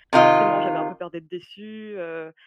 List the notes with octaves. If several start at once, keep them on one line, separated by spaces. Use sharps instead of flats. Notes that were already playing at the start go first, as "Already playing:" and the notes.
C3 D#3 F4 D#5